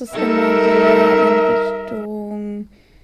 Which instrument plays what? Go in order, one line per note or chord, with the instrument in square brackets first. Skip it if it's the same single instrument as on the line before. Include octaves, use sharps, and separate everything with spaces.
[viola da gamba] G3 D#4 A4 [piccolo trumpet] A#4 [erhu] E5